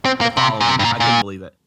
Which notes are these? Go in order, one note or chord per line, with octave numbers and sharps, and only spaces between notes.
C4
A#3
C3
A#2
C3
G2
A#2
A#2